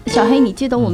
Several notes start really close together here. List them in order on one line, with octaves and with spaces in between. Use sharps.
A4 C#5 A#4 C4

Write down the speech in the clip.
哎、小黑，你记得我嗯。